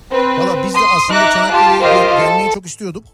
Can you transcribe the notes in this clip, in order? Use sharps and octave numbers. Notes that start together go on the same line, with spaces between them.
C4 B4
C6 D#6
D#4 E5 A#5 D6 F#6
F4 G4 A5
F4 G4 A#4 C5 D#5 F5
A4